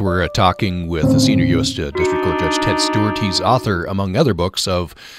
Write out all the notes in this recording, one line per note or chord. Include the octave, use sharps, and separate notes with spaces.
D5
E2 A2 D3 D#3 C4 C#4
D4 D#4 F#4 C#7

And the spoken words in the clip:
We're uh, talking with the senior U.S. Uh, District Court Judge Ted Stewart. He's author, among other books, of